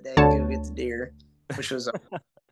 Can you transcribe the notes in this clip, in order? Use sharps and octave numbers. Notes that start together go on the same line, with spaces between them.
D2 D3 C#5 A5